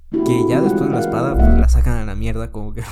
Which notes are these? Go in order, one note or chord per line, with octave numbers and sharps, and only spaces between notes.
A3 B3 D4 E4 F#4 G4
C4 D4 F#4 G#4 A4
E3 C4 G4
G3 G#3 C4 F4 F#5
E3 E4 A#4 F5 F#5
F#3 G#3 A#3 E5 F#5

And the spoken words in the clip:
Que ya después de la espada, pues la sacan a la mierda como que a